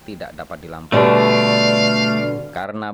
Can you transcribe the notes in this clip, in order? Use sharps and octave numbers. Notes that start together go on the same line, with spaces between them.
B2 D3 G3 A3 D4 D5 F5